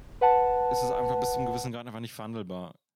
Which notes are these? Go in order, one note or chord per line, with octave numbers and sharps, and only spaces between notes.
B4 F#5 A5